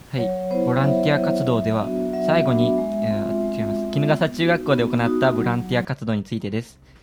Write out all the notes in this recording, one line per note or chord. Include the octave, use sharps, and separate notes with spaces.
F#3 C#5
B3 E4 C5
F#3 E5
B3 E4
F#3
B3 D4 F#4
F#3 E5
B3 D4 F#4
G#3
C4 F4
G#3
C4 F4
B3
D#4 F#4
B3
D#4 F#4
F#3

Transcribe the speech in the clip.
はい、ボランティア活動では最後に、えー違います。衣笠中学校で行ったボランティア活動についてです。